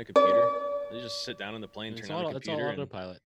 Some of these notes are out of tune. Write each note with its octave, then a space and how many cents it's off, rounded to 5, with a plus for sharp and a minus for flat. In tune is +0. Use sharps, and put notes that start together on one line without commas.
D5 -40